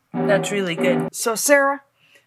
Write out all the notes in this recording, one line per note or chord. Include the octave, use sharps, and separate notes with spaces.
E3 B3 D4 G4 C#5
E3 B3 D4 G4 C#5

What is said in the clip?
That's really good. So, Sarah,